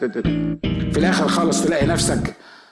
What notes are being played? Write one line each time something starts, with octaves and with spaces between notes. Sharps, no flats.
A1 E3 F#3 D4
A#1 E2 D#3 G3
F#3 G#3 C#4
D#1 C#2 A#2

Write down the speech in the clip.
في الآخر خالص تلاقي نفسك